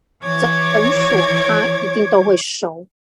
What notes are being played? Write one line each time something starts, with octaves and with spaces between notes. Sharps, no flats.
E3 C#5 D6 G#6